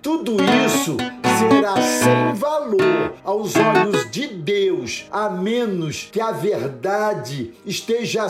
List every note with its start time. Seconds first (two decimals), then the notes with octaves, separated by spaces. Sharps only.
0.38 C#4
0.47 D#3 B3
0.52 A3
0.73 C#4
0.99 B3
1.24 A2 F#3 A3 B3
1.51 C#4
1.76 B3 D#4
2.01 B2 A3
2.79 D#3 A3
3.55 D#3 E4 G#4
3.59 A3
3.75 F#4 A4
3.93 G#4 B4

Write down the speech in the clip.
Tudo isso será sem valor aos olhos de Deus, a menos que a verdade esteja